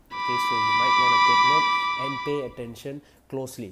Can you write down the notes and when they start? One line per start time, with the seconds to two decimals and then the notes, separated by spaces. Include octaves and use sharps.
0.16 B5 D6